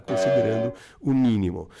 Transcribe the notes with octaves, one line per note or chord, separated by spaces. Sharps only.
F#2